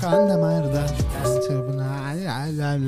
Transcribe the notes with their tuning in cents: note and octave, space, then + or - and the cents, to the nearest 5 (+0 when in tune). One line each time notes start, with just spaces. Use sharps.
G#4 -10 D5 +0 A5 +0
F#4 +40 D5 +45 D6 +0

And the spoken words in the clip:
Kan damarda.